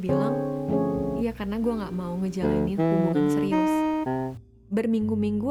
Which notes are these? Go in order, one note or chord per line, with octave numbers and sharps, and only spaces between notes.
D3 C4 G#4 C5 C#5
F3 A3 C#4 G#4 C#5
D2
E3
D3
D#4
C3